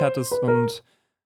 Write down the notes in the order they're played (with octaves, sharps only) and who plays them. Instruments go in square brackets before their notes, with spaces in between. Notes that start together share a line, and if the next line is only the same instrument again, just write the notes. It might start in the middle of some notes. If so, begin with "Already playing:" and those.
Already playing: [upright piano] C5
B4
A#4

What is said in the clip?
hattest und